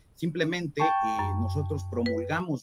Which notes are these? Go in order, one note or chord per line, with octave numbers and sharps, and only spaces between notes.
G5 A5 C#6
F#2
B4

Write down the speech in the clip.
simplemente eh, nosotros promulgamos